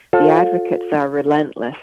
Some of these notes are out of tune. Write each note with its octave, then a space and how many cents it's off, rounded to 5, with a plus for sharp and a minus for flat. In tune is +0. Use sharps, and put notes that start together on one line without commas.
F4 +30 A4 +0 C5 +40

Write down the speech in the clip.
The advocates are relentless.